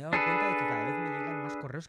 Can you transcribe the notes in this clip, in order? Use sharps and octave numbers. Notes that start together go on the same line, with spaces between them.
D4 G#4 A4 B4